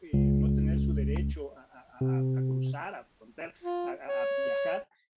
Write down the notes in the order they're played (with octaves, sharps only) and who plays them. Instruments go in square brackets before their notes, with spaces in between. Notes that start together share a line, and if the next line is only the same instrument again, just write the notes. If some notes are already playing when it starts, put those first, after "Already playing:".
[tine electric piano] C#2
C3
[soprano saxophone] F4
C#5